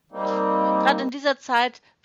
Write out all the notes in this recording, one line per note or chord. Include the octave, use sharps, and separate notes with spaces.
G3 A#3 C4 D#4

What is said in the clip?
Ich gerade in dieser Zeit